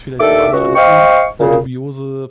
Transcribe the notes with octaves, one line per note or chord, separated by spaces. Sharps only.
D#2 D4 A4 E5 D6
C#2 F#4
C5 D#5 F5 G5 C#6
F#2 A#2 C#3